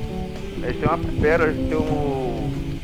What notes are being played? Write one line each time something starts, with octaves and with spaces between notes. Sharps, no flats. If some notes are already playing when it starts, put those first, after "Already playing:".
Already playing: D3 A3
F#3
F#3
G3
E3
G3
E3
C3
C4
C3
C4
D3
D3
D3
G3
C#3
E3